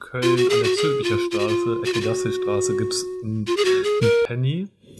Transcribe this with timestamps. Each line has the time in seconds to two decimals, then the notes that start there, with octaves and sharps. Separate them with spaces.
0.22 F4
0.37 F#4
0.50 G#4
0.63 F#4
0.77 G#4
1.04 F4
1.31 F4
1.39 F#4
1.48 F4
1.84 F#4
1.93 F4
2.01 F#4
3.47 F4
3.57 G#4
3.65 F#4
3.83 G#4
4.01 A#4